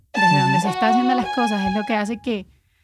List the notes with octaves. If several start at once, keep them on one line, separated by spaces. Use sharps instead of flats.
A5
F#4
G#5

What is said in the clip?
desde donde se está haciendo las cosas es lo que hace que